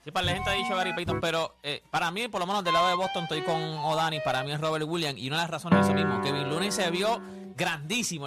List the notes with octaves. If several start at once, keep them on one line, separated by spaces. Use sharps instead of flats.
F#2 D3 C#4 C5
E1 F#5 C6
A#3
E5 G#5 F#6
D1 G#2 D3 E4 F#4 B4
C6
G5
F#4
A5
D#5
G2 G3 F#4